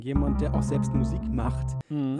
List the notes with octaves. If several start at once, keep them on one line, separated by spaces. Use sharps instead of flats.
C2 G3
G#3
G3
C3
G#3
C3
G#3
C2 A3
C2
C3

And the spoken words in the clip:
Jemand, der auch selbst Musik macht, Mhm.